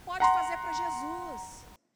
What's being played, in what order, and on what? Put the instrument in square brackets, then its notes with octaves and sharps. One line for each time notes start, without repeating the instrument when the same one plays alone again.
[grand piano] F#5 A#5 C6